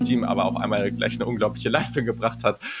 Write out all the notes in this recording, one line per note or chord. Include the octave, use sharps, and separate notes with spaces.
A#1 A#3 B3